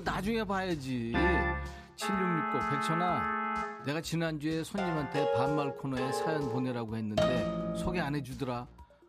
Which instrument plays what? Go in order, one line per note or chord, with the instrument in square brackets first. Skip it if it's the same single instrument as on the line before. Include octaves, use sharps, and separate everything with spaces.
[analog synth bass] G1
[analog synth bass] C#2 [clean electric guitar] F3 G3 D4
[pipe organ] A3 G#4
[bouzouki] F3 G4 F5 F#5
G#4 A#4 C#5 G#5
A#2 C4 G#4 A4
[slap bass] A1 F3 [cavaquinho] D#5 D#6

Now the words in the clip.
나중에 봐야지. 7660 백천아. 내가 지난주에 손님한테 반말 코너에 사연 보내라고 했는데 소개 안 해주더라.